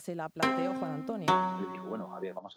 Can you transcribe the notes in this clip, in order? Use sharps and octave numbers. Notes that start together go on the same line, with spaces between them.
C4
F#3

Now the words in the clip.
se la planteó Juan Antonio. Le dijo, bueno, Javier, vamos